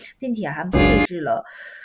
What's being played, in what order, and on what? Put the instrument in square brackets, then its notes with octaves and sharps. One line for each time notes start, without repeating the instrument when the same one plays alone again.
[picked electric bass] F#1 C#2 F#2 [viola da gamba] D4 F4 G#4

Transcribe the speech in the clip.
并且还配置了